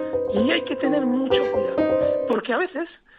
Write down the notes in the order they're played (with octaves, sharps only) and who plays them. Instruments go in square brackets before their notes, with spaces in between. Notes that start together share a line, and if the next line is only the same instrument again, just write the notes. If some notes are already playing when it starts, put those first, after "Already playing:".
Already playing: [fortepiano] D#4 [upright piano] C5
[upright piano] B4
B4
[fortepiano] B3 [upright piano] C5
[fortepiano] D#3
[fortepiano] G4 [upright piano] B4
[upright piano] C5
[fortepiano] D#4 [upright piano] D#5
[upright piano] C5
D5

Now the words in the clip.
Y hay que tener mucho cuidado, porque a veces,